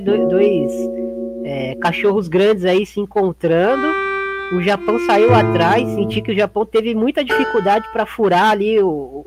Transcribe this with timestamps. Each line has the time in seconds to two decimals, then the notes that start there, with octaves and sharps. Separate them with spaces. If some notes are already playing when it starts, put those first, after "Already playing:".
0.08 A#3 F4 F#4 C#5
3.67 G4
4.79 F4
5.28 A2
7.30 A4 F#6